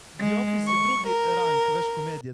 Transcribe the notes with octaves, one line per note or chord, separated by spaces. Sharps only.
G#3
C#6
A#4